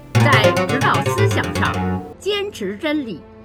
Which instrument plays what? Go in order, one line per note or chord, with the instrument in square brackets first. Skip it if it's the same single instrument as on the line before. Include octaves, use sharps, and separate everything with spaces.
[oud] B2
A#2
C3
F3
F#3
D3
C#3
C#3
C3
A2
G2
F2
F#2
F2
F#2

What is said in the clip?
在指导思想上坚持真理，